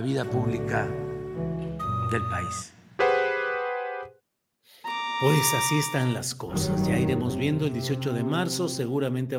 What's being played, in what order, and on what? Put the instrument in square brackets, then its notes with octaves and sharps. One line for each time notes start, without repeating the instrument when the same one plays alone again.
[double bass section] B1 A2 D3 [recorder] F#4
[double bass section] C#2 E3
[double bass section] F#2 A#2 [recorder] D#6
[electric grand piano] G4 G#4 B4 C5 F#5
[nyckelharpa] A#5 D6
[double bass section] F1 G2 D#3 F#3
C3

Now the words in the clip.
vida pública del país. Pues así están las cosas. Ya iremos viendo el 18 de marzo. Seguramente